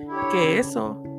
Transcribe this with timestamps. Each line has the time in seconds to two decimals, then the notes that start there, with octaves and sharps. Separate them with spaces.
0.08 E4
0.12 G4
0.16 C#5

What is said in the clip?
que eso